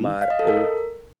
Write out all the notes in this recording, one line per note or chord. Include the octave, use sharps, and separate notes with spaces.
F5
D#5
A4
A#4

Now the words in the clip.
maar ook,